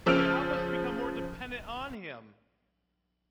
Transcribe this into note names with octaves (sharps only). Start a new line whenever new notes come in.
C#3 F3 E6 F6 D7 F7